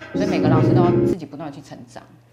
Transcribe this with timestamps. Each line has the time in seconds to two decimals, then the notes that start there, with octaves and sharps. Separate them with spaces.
0.14 D#3 F#3 C#4
0.43 C2 A#2 F#3 C4 D#4
0.71 D#2 D#3 G#3 C#4 F4